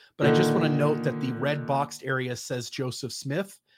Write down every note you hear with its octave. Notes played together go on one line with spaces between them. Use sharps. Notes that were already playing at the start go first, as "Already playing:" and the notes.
A#2 D3 D#3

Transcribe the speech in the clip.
but I just want to note that the red boxed area says Joseph Smith.